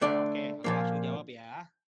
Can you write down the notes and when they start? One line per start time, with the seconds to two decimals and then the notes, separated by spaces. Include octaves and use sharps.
0.01 D3 A3 D4 D5
0.64 A#2 F3 A#3